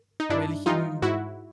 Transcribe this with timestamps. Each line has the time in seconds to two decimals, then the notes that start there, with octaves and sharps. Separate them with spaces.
0.20 D#4
0.30 G2 D4 E4
0.66 E3 G3 D#4 F4
1.02 G#2 E4 F#4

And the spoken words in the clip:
weil ich eben